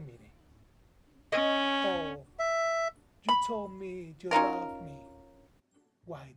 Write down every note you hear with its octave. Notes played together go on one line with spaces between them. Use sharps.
C#4 D#5
E5
B5
C#4 D#4 F4 A#4